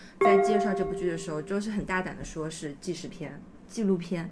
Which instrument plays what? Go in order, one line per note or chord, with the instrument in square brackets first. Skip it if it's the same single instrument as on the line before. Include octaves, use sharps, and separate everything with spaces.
[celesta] G4 F5